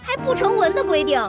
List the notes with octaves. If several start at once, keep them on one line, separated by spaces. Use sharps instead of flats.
D#3 A#3
F4
G4
G4
G4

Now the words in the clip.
还不成文的规定。